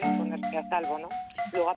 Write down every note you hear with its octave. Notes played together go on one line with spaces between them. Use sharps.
D#3 G3 A#3 D4 F#5
F5
F#5
F#5
F5
F5